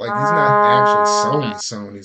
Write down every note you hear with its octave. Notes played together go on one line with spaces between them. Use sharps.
G#3